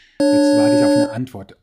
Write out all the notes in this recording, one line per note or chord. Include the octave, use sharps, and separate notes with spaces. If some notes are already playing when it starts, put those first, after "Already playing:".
D4 C#5